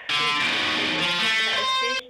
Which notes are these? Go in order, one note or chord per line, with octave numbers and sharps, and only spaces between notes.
D3
D#2 B2
F3
A3
C5 C6